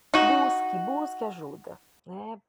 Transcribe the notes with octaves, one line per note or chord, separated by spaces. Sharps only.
D#4 F#4